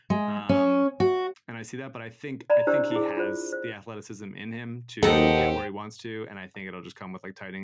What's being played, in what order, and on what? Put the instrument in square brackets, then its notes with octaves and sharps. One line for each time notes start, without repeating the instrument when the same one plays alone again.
[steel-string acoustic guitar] G#3
C#4
F#4
[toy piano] D5 A#5 B5
D4 E4 G4 C5 A#5 E6
E4 G#4
F4 C5
C5
[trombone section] D#2 [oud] D#4 A4 [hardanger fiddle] G4 C5 [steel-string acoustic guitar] F#5